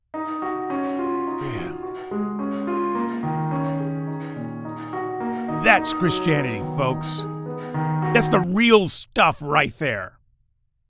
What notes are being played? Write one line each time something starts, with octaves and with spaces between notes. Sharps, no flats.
D#4
F#4
C#4
F4
D#4
F#4
F#4
G#3
C#4
F4
A#3
D#3
C#4
G#4
D#4
A#2
D#4
F#4
A#3
D#4
D#4
F#3
B3
D#3
D#4
G#4
B3
D#3
F#4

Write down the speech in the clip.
Yeah. That's Christianity, folks. That's the real stuff right there.